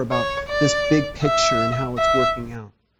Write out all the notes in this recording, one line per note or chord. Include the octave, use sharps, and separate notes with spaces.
C#5
D5
E5
E5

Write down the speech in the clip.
about this big picture and how it's working out?